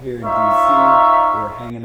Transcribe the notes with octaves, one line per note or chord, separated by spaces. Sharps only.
D#4 F4 C#5 E5